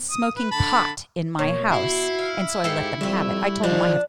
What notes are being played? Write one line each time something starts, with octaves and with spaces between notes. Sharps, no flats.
D#6
B4
D3 A5 B5
B2 A#3 C#5
E4 F#4 C7
F5
G#2 F4 G4 A4 C#7
F2 G3 A3 E5
F3 D4 C5 D#5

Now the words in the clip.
smoking pot in my house. And so I let them have it. I told them, I have